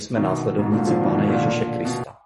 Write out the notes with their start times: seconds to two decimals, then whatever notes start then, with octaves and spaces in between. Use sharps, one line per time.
0.16 B2 D#3
0.59 G#2 B2
0.72 A#2 D3
0.87 D3 F3
1.01 B2 D#3
1.15 B2 D#3
1.28 A#2 D3
1.43 A#2 D3
1.85 B2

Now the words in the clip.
jsme následovníci Pána Ježíše Krista.